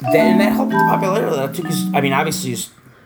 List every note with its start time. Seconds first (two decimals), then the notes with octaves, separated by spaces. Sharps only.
0.04 D4 E5 F#5
0.18 A3 C4 F#4
0.71 E3 G3 G4 A5 B5 G6
1.62 F#3 D#4